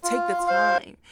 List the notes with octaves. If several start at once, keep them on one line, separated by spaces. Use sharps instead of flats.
F4
C5 F5